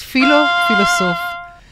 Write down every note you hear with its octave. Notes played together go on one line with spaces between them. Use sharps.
F5 C6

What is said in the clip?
פילו, פילוסוף,